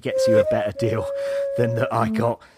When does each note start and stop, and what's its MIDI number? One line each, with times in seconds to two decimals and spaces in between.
0.10 0.44 72
0.45 0.67 75
0.76 1.90 73
1.99 2.21 57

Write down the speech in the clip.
gets you a better deal than that I got.